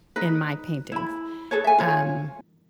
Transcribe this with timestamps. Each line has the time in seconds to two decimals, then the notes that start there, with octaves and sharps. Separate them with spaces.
0.16 D#4 B4
0.92 E4 B5
1.51 G#4 A4 B4 C#5
1.64 E5 G#5
1.78 F4 C#5